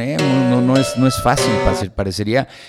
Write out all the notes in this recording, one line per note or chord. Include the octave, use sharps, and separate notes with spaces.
F#3 A#4
E5
C3 F#3 B3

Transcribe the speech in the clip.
¿eh? No, es, no es fácil, parecería